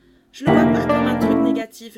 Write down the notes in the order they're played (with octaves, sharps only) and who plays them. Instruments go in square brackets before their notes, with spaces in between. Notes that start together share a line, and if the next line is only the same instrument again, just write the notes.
[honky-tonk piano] F1 A#3 G4 [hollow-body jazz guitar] D3 E4
[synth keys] D4 [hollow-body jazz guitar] D5
[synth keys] A3 C#4 E4